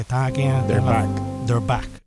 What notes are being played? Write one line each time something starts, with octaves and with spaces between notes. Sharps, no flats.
G1 C4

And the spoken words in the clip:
están aquí en, They're en la, back. they're back.